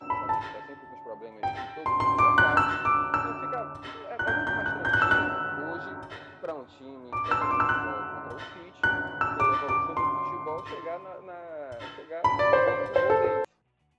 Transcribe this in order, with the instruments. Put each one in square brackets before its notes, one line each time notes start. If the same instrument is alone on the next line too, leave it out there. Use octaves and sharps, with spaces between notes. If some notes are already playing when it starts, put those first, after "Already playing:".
Already playing: [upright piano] E6
B5
A5
G5
C6
C6
D6
F#6
E6
D6
E6
F#6
G6
G6
F#6
G6
F#6
E6
F#6
D6
E6
C6
D6
E6
F#6
F#6
E6
D6
D6
C6
B5
D5
C5
C5
C5
A4
A4